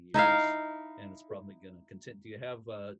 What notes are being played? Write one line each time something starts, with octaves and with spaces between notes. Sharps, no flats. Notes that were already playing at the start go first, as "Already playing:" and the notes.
D#4 E4 E5 F5